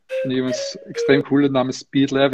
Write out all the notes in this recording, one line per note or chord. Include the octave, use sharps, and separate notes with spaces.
C5
D#5
C#5
A#4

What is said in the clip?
finde ich übrigens extrem cool, der Name Speed Lab.